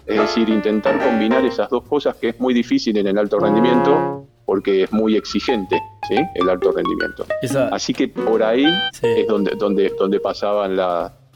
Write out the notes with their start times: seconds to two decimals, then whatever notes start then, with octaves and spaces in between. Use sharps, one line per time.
0.17 F4 G#4 A4 D5 E5
0.51 D4
0.86 G#1 A#3 A5
1.00 C#4 D4 G4
1.30 A#3 C4 A#4 C5
3.39 C#3 F3
5.49 G#5
5.73 A5
6.03 G#5
6.17 G5
6.41 D6
6.62 G4
6.85 C#6
7.00 F#6
7.30 D#5
7.50 C#4
8.16 F#3 B3 F#4
8.63 G5
9.04 A#4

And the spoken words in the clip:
Es decir, intentar combinar esas dos cosas que es muy difícil en el alto rendimiento porque es muy exigente ¿sí? el alto rendimiento. Así que por ahí es donde, donde, donde pasaban la,